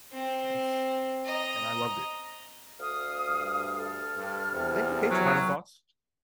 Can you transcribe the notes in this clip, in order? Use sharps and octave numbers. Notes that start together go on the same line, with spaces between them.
C4
D#5 A#5
D2 F5 D#6 F6
G2
A4 F6
G2
E2 C3
F#3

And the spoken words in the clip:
yes and i loved it. Thank you, patrons. final thoughts?